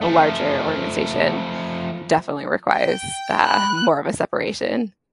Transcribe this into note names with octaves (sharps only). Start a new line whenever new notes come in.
F3 A3
G5
B5 F#6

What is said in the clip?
a larger organization definitely requires uh, more of a separation.